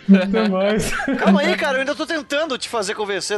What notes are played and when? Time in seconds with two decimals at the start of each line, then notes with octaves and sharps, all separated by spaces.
0.08 G3
1.25 G3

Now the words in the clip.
Até mais. Calma aí, cara, eu ainda tô tentando te fazer convencer.